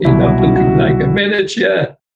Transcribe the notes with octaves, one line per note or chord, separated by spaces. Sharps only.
C2 B2 F#3 E4
F#4
F#4
F#4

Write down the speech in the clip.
He's not looking like a manager.